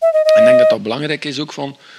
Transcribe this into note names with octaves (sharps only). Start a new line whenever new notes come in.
E5
D#5
D#5